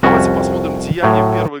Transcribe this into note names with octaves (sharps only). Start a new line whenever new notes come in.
C2 F2 C#4 F#4
A2 F#3